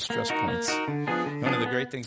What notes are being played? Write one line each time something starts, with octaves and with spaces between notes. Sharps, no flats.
A#3
D#4 F#4 A#4
A#3
D#4 F#4 A#4
D3
F3 B3 D4 G#4
D3
F3 B3 D4 G#4
B3